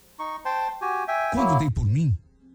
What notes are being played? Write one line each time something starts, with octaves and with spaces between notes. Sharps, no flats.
D#4 C#6
C5 G5 A5 C6
F#4 G4 G#5
E5 G5 G#5
F#3 A#3 E4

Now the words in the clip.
Quando dei por mim,